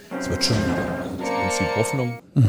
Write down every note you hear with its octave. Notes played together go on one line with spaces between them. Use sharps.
F#2 C3 C#4 C5
A#3 C5 D5 A5 A#5 C#7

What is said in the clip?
es wird schon wieder. Also das Prinzip Hoffnung mhm.